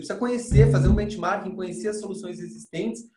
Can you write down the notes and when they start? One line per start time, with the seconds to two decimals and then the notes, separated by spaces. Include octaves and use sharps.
0.51 E2 C#3
0.86 A3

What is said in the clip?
precisa conhecer, fazer um benchmarking, conhecer as soluções existentes